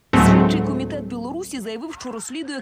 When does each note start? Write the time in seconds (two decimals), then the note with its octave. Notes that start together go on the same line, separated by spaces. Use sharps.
0.13 D2 A2 F#3 G#3 A3 C4